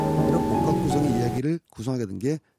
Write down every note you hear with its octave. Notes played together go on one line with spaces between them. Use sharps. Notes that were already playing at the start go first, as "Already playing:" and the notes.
Already playing: D#2 D#3 G#3 C#4 A5
D#2 D#3 G#3 C#4
E1 E2 C#3 F#3 G#5
E1 E2 C#3 F#3 F#5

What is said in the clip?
이런 복합 구성의 이야기를 구성하게 된 게